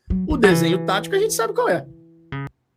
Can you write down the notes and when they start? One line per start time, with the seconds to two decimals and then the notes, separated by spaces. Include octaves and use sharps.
0.10 F#3
0.30 E3
0.44 F#3
0.51 E3
2.32 C#3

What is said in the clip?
O desenho tático a gente sabe qual é.